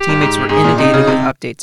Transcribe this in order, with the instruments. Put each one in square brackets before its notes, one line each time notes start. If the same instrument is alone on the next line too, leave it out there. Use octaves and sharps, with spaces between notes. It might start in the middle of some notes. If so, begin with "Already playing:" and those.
Already playing: [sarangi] G4
[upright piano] G2
G#2
[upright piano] G#2 [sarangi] G#4
[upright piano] A#2
[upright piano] C3 [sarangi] D#4
[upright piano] C#3
C3